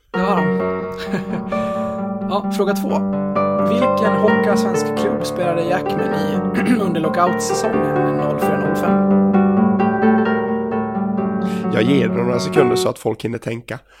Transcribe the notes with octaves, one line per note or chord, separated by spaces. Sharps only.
F#3 A#4
F#2 A#4
F#2
F#2
G3
A2
A2 D5
A2
G3
G3
G3
G3
G2
D3
G2 D5
G2
G3 C5
G3 A#4
A2 A#4
A2
D3 A4
D2
D2
D3
D3
G2 G4
A4
G2 A#4
F#3
G3
A2
A2 C5
A2 A#4
D2 G4
A4
D2 G4
D3 F#4
D3
G2 G4
D3
G3
G2
G3 F#4
A2
A2 G4
A2 A4
A4
A2 A#4
A2
A2 A4
G3
F#2 G4
F#3
F#3
F#2
F#2
F#2
F#3 F#4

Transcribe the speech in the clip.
Det har han. ja, fråga två. Vilken hockeyallsvensk klubb spelade Jackman i under lockout-säsongen 04-05? Jag ger det några sekunder så att folk hinner tänka.